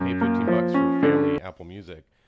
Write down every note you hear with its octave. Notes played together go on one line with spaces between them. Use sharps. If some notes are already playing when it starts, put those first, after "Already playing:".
Already playing: F#2
A#3
F3
C#4
D3